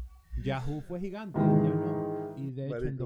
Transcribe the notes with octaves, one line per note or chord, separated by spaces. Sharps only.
G#2 D#3 E3 G#3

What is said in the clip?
Yahoo fue gigante y ya no. Y de hecho en Marico.